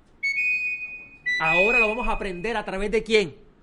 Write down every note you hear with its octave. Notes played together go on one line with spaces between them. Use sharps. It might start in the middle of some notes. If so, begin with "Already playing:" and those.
C#7
D#7
B6
D#7